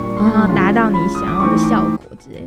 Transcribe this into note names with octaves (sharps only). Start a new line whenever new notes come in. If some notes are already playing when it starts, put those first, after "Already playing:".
Already playing: A#2 G3 A#3 D4 C#6
C6
E3 G#3 C#4 F4 C6
B5
D#6
D6
E3 A3 C4 D#4 C#6
D6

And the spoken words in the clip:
然后达到你想要的效果之类的。